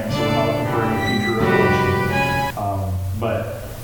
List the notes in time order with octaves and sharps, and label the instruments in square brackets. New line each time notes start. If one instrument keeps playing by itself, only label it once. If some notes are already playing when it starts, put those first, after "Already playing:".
[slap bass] F#1 [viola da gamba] D4 A4 [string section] D5
[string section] E3 [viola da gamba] G4
[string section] G#2 B6
[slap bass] F1 F2 [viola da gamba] D#3 G3 F#4 [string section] G4 B4
[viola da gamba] C#4 [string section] G#5 B5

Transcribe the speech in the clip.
And so we're not looking for any future revelation. Um, but